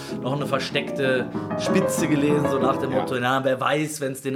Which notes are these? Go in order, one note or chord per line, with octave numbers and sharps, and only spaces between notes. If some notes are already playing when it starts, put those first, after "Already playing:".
Already playing: C#2
C3 E3 G#3
C#2
C3 E3 G#3
F2
D3 F#3 A#3
F2 D5
D3 F#3 A#3
A#1
G#2 D#3 G3
A#1 D#5
G#2 D#3 G3 C#5
F#1 C5
F2 C3 D#3
F#1
F2 C3 D#3
G2 C#5
D#3 G3 B3 E4
G2
D#3 G3 B3 E4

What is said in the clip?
noch eine versteckte Spitze gelesen, so nach dem Motto, na, wer weiß, wenn es den